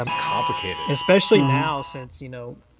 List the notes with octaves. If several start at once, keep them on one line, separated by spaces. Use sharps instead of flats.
G#5 B5